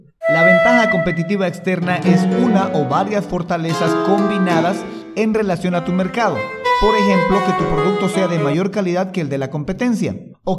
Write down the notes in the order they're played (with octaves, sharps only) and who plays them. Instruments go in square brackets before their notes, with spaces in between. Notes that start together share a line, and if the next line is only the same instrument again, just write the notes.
[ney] E5
[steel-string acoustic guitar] B2 D3 D#3
F#3 C#4 F#4 A4 A#4 F5
A#3 A4 B4 C#5
F#3 B3 E4
B3 C#5
F2 D4 B4
[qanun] G#4 C5 F5 C6
E4
G4
B2 A3 E4
[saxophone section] C4
A2
C5
B4
C5
F#4
E2
G#4
E4
G#3